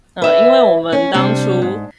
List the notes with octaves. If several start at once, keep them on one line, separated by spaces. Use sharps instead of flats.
B4 E5
C#4
C3 G3 D4
G#2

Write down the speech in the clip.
嗯，因为我们当初